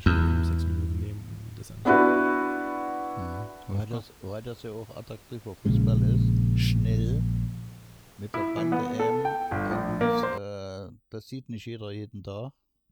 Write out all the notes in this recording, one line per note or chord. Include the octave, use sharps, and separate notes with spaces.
E2
B3 D4 E4 F#4 B4
A#1 A#2 C#3 G#3
E4
E3
B3
A4
G5
G1
A#1
A#3
C5